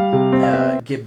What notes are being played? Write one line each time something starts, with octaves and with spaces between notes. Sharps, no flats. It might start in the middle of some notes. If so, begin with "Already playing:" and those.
Already playing: G3 F5
C3
C4
F5
B3 E5